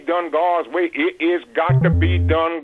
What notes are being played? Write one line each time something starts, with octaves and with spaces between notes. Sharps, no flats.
C3
E3
F2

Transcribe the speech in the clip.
done God's way. It is got to be done